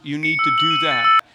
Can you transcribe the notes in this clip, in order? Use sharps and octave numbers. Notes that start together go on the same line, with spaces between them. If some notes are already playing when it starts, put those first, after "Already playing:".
C#7
E6
F#7
D#7
A6
E6